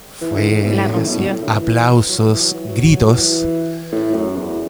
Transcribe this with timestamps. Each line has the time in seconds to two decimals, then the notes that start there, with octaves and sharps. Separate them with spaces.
0.21 E3
0.36 D3
0.49 A2
0.64 B2
0.76 A2
0.87 F#2
0.97 A2
1.08 B2
1.29 A2
1.43 D3
1.51 E3
2.09 F#3
2.17 E3
2.39 F#3
2.54 E3
2.69 F#3
2.83 F#3
2.97 F#3
3.12 E3
3.92 A2
4.14 F#2
4.35 E2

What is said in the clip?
Fue La así, aplausos, gritos.